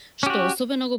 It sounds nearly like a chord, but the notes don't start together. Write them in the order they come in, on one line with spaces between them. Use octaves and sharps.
C#4 G4 F#4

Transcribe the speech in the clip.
што особено го